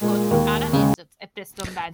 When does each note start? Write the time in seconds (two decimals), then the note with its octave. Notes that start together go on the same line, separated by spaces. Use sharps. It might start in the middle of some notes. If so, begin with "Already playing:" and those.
Already playing: A#2 G#3
0.31 D#2
0.73 C#3 G#3